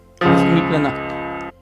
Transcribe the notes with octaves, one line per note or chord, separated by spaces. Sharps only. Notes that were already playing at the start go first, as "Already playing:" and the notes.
C#2 C#3 F3